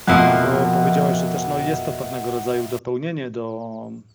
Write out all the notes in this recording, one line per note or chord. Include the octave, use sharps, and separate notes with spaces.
F2 B2 F3 A#3 D#5 E5 F#5